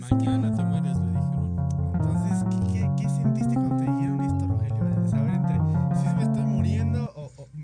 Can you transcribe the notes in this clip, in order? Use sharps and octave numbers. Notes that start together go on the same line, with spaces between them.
A2 C4
C4
A2
A3
A2
F3
C#3
F#2
C#3
F2
C#3
F2
F3
A2 D#3
F3
A2
F#3
A2 F#3
F#2
C#3
C#3
C3 A3
C3 A#3
C4
C3
C4
C#3 C#4
C#3
C#4
F#2
A2
A2
F3
A2
F3
C#3 A3
C#3 F#3
F3
F#2
D#3
C#3 F3
F3
C#3
F3
C#3
A3
C#3
F#2
C#3